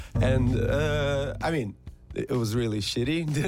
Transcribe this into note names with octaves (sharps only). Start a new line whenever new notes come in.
G1 A#2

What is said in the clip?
And uh, I mean, it was really shitty